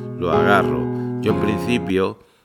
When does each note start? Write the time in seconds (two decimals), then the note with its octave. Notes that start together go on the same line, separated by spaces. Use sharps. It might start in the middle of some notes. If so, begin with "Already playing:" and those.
Already playing: B2 G#3
0.32 B2 G#3 G#4
1.27 F2 C#3 F3 G#3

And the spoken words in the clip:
lo agarro. Yo en principio,